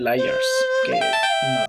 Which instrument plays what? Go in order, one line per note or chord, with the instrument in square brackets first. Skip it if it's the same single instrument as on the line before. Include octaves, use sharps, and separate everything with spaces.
[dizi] C5
F5
[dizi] E5 [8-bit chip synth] G5
[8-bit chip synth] A5
[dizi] F5 [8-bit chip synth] G5
[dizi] E5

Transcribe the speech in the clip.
Liars, que no